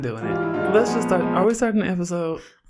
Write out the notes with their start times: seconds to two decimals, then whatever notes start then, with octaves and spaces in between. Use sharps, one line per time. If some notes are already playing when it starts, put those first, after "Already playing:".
0.21 G#2 E3 G3 F4
0.31 F4
0.43 E4
0.53 G2 D#3 G#3 F4
0.64 F#4
0.76 G#4
0.87 A#2 F3 G#3 B3
1.20 A#2 F3 G#3 B3